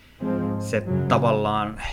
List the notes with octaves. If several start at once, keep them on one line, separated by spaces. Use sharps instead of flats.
G#2 F3 G#3 C4
F#2 C#3 F#3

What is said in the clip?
se tavallaan,